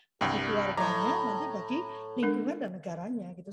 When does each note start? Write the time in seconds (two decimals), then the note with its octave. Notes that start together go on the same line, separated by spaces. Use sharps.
0.21 C2 G2 G5
0.77 A2 F#3 A#5
2.23 G#3 D4 A#4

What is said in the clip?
bagi keluarganya nanti bagi lingkungan dan negaranya gitu.